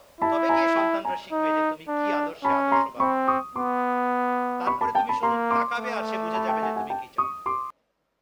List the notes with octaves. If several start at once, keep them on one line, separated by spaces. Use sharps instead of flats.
E4 A5 B5
G#5 A#5
G5 A5
G#5 A#5
D#4
D4
C#4 A5 B5
A#5 C6
C4 B5 C#6
C#6 D#6
B3 C6 D6
B5 C#6
A5 B5
G5 A5
A5 B5
A#3 A#5 C6
C6 D6
A3
A5 B5
G5 A5
F#5 G#5
F#5 G#5
G5 A5
C#6 D#6
C6 D6